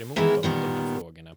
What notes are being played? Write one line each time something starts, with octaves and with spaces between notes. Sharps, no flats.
D#3 E3 G#3 B3 E4 A#4
A#2 D#3 G3 B3